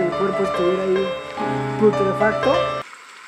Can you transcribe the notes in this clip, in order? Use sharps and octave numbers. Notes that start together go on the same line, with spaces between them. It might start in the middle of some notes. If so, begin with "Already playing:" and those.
Already playing: D3 G#3 D4 E5 F5
D5
E5
D5
C5
C5
C3 G#3 D4 G#5
D5
E5
D5
C5
D5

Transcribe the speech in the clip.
el cuerpo estuviera ahí putrefacto.